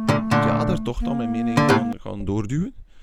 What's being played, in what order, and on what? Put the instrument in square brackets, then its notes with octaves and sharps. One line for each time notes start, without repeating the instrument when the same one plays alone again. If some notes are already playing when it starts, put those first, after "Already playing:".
Already playing: [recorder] A3
[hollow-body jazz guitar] A#2 D3
A#2 D3
[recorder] A#3
[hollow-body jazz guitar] D3
A2 C3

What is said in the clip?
ja, daar toch dan mijn mening gaan, gaan doorduwen.